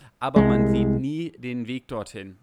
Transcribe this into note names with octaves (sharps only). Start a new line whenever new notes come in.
C2 G#3